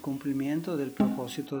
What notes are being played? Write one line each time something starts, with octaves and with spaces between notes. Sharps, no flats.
G#3 C4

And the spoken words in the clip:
cumplimiento del propósito